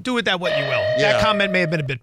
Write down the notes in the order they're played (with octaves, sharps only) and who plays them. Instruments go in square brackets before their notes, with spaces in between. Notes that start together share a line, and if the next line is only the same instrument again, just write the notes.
[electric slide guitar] D5 D#5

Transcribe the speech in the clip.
do with that what you will. Yeah. That comment may have been a bit